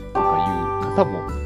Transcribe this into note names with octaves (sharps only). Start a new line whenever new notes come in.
G4 D5 A5 D6